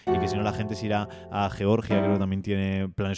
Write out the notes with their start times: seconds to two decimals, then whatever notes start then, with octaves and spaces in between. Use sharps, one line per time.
0.07 F2 A3 F#4 G4 F#5
1.90 G3 C4 D#4 E4 A4 A#4